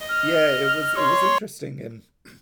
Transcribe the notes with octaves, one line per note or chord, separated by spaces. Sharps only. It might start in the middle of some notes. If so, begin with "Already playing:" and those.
Already playing: D#5
F6
C#5 C6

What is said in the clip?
yeah it was it was interesting and